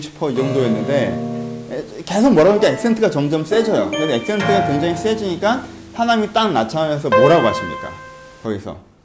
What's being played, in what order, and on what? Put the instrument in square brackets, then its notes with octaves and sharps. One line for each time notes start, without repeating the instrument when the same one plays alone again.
[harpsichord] D#2 B2 D#6 [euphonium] A#3
[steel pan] A4 E5
D4 G4 E5
D#4
[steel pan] D5 [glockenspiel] D7 G7
[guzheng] E2 A2 G3 F4 A#5
[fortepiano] C5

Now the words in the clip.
싶어 이 정도였는데 계속 뭐라고 하니까 액센트가 점점 세져요. 그래서 액센트가 굉장히 세지니까 하나님이 딱 나타나면서 뭐라고 하십니까? 거기서